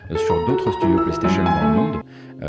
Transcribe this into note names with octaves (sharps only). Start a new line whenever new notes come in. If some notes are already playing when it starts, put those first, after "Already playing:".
A4
A#5
F#4
A#5
E3
E6
E3
F#2
G#5
A3
C6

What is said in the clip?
sur d'autres studios PlayStation dans le monde.